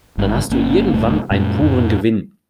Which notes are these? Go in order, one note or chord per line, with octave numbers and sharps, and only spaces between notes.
G1 G#2
G1 A#3 C#4
D#1 G2 B2 A3
F#2 A#2 G#3 C#4
F2 A2